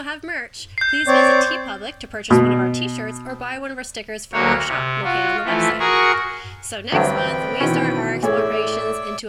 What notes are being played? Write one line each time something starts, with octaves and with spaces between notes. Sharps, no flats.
G6 C7
C4 C#5 D5
B2
D2 F#3 A#3 F#4 C#5
C3
F4 F#4
E3 F3 A3
F#4 G#4 A#4 C#6
A1 D2 G2 F#3 C4 B4 G5
B2 D#3 E3 C#4
A2 G#4 C#5 D5 E5 G#6